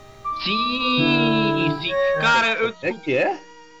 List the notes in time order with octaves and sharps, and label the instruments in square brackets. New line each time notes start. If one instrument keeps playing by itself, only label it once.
[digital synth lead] D6
[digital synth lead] D3 [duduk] E4
[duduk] C#5 [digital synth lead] A#6
[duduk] D#3 [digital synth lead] G6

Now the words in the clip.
sim, sim. Cara, eu É que é?